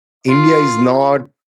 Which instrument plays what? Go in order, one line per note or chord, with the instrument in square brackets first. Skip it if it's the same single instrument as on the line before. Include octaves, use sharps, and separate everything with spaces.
[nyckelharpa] F4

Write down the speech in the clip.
India is not